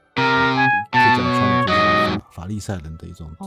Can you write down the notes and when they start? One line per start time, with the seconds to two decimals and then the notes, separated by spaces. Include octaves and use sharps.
0.18 C3 A#4
0.57 G#5
0.94 B2 A5
1.25 C#5
1.68 G#2 F#3 D#5